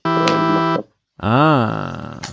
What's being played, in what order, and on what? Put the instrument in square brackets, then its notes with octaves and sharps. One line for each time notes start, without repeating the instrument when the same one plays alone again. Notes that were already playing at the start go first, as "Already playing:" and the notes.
[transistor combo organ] E3 E4 G4